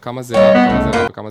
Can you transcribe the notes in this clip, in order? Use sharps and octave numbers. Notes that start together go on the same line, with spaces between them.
G3 A#3 C#5 D#5 G5
B3
C2 C#3 A3
F1 A#3 B3 F4 G5